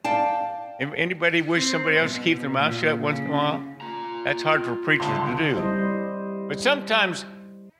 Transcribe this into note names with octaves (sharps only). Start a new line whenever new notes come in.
D5 F5 G5 A5
C4
B2
A#2
C#3
F4 A#5
G1 C#2 A5 C6
G3 E4 C5 D#5